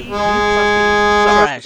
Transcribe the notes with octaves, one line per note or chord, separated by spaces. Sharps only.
G#3
G#3